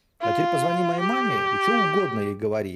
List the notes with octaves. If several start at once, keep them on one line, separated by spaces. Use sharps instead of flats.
F4
G4